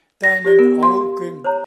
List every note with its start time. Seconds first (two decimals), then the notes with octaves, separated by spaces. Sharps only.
0.24 A#6
0.45 G4 C5 D5
0.59 B3 A#4
0.83 F5 C6
1.44 C5 C#5 A#5